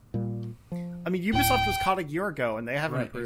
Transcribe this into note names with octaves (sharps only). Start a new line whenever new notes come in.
A#2 G3
F3
D1 A2 G5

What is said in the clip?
I mean, Ubisoft was caught a year ago, and they haven't right improved.